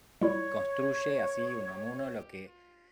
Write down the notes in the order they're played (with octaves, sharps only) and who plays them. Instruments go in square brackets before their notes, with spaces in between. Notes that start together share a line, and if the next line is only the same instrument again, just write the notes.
[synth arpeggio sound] G3 E4 [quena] C#5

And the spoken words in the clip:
Construye así uno a uno lo que